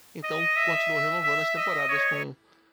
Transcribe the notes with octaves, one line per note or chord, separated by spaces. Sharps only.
D#5
E5
E5
D#5
C#5